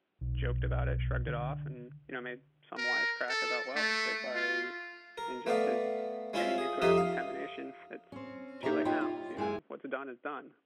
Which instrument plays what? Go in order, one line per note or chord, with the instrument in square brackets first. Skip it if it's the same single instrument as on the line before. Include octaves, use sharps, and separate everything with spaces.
[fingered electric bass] B1
D3
[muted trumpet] A#4
A4
A3
F4
[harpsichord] A#4
A3 B3 D5 F5
G#3 C#4 E4 F4 C5 E5
G#4
F2 D#4 G4 C5 E5 D#6
F5
[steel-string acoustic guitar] C4 C#4
A#3 D#4 G4 C#5 E5 A#5
E4 F4 C#5 D#5 E5 G5
F4
F#2 G#3 E4 G#5